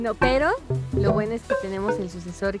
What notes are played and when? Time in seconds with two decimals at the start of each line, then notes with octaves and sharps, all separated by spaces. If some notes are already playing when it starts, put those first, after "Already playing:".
0.21 G1 F4 F#4 A5 G6 D7
0.70 C3
0.93 F2 C3
1.07 D#3 E3 G3 A3
1.50 C5 C#5 C6 G6
1.88 C#3 D#4 B4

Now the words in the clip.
no, pero lo bueno es que tenemos el sucesor